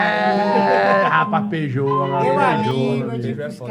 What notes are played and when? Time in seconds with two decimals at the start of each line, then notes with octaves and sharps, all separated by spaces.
0.18 G3 F#5
0.35 G#5
0.44 A#5
0.52 A5
0.87 C6
0.98 C6
1.10 C6
1.22 G#3
1.57 G3
1.86 B5
1.91 F#3 C6
2.03 B5
2.14 A5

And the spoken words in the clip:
É, rapaz, Peugeot agora. Meu Peugeot, amigo, eu digo é foda.